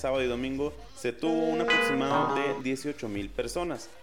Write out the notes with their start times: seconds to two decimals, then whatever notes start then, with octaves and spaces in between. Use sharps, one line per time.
1.26 A#3
1.68 G#3 B4
2.11 B2 D#3
2.29 C#3 G#4